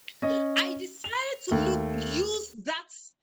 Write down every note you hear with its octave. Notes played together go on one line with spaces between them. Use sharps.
C#4 D#5
F7
D#2 A3